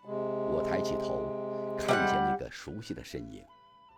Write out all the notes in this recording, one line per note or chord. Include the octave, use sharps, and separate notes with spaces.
C3 G#3
G3 E5 F#5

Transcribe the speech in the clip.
我抬起头，看见那个熟悉的身影，